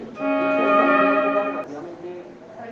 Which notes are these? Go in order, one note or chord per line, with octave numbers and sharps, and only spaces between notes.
C#4 D#5